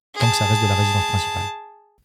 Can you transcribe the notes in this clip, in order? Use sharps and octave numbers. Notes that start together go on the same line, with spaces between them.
G#4 A5